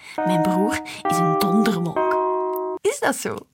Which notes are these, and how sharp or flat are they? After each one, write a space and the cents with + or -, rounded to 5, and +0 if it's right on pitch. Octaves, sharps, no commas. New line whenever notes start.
D#4 -5 F#5 -15
D#4 +0 G4 +0 F5 +0
D#4 +30 F#4 +0 C6 +0